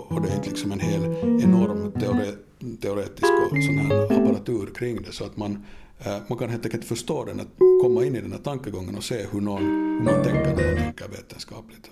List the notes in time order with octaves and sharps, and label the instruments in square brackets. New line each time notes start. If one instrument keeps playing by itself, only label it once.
[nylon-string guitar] E3
C#3
D4
E3
A#3
F#3
G#3
B2
B3
[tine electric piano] F4 G4 G#4 B5 G#6
D3 C#4 C7
G#2 G#4 C#5
A3 B3 C4 G4
[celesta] F#4
[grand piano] G3 [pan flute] D#4
[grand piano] A1 A3 D4 [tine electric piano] C#3 F#3 [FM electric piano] C#5 D6 A6
[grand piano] D1 A#3 C7 [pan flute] D#5
[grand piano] G#1 [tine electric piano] E2 A#6 [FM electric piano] D#4 F4 C5 [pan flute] B4
[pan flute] A#3